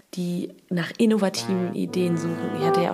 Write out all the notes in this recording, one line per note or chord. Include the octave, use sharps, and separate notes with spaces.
A#2
A2 B3
G4